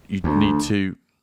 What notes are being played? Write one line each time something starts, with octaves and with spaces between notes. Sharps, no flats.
D2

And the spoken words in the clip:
you'd need to